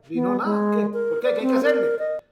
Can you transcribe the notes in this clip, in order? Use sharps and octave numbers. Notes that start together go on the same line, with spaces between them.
B3
G#3
A#4
D5
C4
A#4
D#5